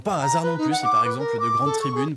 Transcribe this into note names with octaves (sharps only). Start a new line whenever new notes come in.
A#5
B4
D#4
F#5
D6
B4
A#4
D6
A4
C#6
G#4